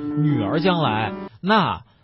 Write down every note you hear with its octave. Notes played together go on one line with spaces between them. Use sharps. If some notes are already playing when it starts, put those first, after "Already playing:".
Already playing: D3
D3
E3
F#3
G3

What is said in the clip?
女儿将来那